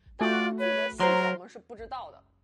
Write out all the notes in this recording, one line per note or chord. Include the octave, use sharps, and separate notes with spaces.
A3 F4 F#4 D5
B4 C#5
F#3 A#4 C5 A#5 C6